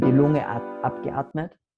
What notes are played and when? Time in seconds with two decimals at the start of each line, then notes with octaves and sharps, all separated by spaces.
0.02 G3 B3 D4 F4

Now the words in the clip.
die Lunge abgeatmet.